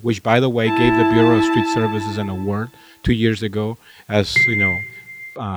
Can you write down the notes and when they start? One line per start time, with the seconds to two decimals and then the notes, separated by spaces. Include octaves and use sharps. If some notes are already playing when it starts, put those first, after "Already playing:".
0.63 E4 A5
4.36 C7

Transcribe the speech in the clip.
which by the way gave the Bureau of Street Services an award two years ago as you know uh,